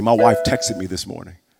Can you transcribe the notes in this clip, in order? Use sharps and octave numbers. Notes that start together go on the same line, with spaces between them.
B4 E5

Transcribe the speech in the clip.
My wife texted me this morning.